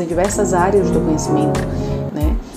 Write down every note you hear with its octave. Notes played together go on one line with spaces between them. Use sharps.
G#2
D#3 G#3 B3 F4
G#2
F3 A#3
C#2
C#3 G#3 C#4 F#4
F2
C#3 G#3 C#4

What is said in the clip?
em diversas áreas do conhecimento, né?